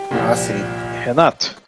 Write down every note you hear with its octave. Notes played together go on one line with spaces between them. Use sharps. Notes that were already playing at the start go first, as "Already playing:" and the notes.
Already playing: G4
C2 A#2 F3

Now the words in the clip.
Ah, sim. Renato?